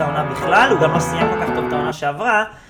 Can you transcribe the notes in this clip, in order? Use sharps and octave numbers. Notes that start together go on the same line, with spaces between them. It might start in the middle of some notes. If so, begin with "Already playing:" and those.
Already playing: E2 C#3 D5
E1
E1 C#5
C#3
B4
E2
C#2 A4
B2
B2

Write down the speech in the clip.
העונה בכלל, הוא גם לא סיים כל כך טוב את העונה שעברה,